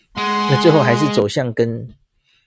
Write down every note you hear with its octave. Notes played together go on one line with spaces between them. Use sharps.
G#3 F#5 C6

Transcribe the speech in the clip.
那最后还是走向跟